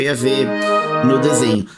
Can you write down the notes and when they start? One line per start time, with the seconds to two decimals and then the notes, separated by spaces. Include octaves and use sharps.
0.16 G#3 D#4
0.49 D#5
0.81 D#3 A#3 D#4
1.14 B4